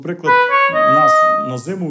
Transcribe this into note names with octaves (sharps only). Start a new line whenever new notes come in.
B4
C#5
D#5